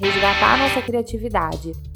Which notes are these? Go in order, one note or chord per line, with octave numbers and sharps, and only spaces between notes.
G3 A4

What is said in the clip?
resgatar a nossa criatividade.